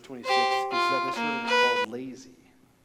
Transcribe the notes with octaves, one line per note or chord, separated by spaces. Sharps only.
G4 C5
F4
A#3
B4